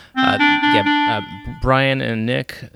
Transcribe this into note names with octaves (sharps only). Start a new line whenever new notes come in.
C4
D4
D4
D4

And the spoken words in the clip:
uh, yeah, uh, Brian and Nick